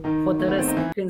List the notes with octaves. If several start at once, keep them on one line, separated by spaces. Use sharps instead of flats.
D#3 D#4
A3
B3
C4
D#4
E3 E4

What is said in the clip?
hotărăsc când